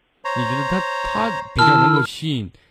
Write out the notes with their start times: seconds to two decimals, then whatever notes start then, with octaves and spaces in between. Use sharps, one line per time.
0.25 C5 C#5 A#5
1.59 D#3 E4 A5 E6 F6